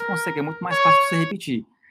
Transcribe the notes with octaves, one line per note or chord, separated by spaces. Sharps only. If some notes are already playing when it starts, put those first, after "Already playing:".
Already playing: A#4
C#5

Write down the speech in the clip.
você consegue, é muito mais fácil você repetir.